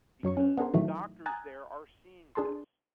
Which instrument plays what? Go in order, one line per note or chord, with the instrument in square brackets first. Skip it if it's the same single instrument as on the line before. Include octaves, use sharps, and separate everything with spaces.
[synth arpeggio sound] F#2 F#3 C#5 C#6
C#4
B3 D4 G#4 A#4 C5
A2 D#3 E3 F#3 A3
G#5 A#5 D#6 E6 F#6 A6
D4 G#4 A4 A5 C6